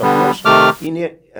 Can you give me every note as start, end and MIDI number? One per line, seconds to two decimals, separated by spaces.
0.03 0.31 50
0.03 0.31 55
0.03 0.31 59
0.45 0.70 48
0.45 0.70 51
0.45 0.70 57
0.45 0.70 86
0.45 0.70 89